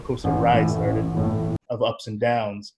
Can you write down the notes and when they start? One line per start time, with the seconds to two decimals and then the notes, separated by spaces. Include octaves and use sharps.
0.24 A1
0.53 A2 E3
0.84 A1
1.15 A2 E3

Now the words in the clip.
coaster ride started of ups and downs.